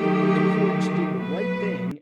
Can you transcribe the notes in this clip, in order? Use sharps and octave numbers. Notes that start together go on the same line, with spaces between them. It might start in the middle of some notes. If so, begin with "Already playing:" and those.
Already playing: D#3 F#3 A3 G4
B2 F#3 A3 B4